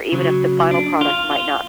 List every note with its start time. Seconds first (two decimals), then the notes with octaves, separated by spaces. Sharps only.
0.12 C#3 F#3
0.71 D4
1.01 F4
1.31 F4